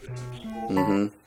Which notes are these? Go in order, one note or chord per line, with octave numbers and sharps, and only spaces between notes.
B2
A3
D#3 C#5 A5 B5